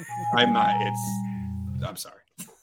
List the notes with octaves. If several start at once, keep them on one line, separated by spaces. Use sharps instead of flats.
A#2 G#5
G#5
G3 G#5
G#5
A#2 A#5
G3
F2
C3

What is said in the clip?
I'm not. It's. I'm sorry.